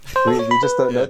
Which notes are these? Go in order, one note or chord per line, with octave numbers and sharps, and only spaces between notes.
C5
A4
C#5
B5
B4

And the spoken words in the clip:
We, you just don't know.